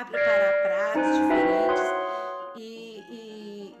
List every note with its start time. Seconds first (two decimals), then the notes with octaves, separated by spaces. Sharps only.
0.14 D5 F6 G#6 A#6 C7 D7
0.94 C#4 D#4 C5 G#5 F#6
1.29 E4 F#4 B4 E5 G5 B5
1.69 C#5 F#5 C6 D#6 F#6